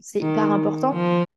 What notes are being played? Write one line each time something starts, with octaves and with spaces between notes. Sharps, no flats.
D#3
F3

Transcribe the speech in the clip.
C'est hyper important.